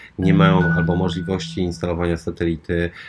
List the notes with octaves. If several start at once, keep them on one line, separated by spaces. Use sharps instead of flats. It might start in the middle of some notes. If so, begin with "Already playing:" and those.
E3
F#6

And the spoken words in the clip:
nie mają albo możliwości instalowania satelity,